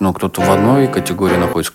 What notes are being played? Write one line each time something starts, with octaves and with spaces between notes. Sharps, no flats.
D3 G3 C4 F4
B2 A3 C4